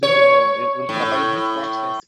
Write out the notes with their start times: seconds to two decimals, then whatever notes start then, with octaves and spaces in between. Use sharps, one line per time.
0.03 C#5
0.89 A2